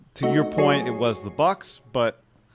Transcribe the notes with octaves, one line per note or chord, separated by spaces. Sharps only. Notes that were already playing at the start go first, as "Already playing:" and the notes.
A3 D#4 F#4
F#3 G#4 C#5 C7 C#7